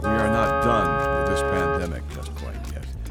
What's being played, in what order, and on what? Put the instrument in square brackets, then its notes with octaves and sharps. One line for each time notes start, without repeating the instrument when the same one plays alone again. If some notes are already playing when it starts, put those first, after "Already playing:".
[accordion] C#3 G#4 C#5 D#6 G6